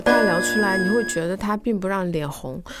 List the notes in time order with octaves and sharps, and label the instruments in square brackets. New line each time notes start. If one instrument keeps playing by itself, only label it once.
[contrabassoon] A#2 [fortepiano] D4 B4 [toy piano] D5 D#5 [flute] G#6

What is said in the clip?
大家聊出来，你会觉得他并不让脸红，